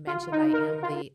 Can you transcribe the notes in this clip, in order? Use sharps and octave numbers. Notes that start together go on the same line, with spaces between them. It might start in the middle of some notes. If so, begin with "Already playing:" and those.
F4
D#4
A#4
F4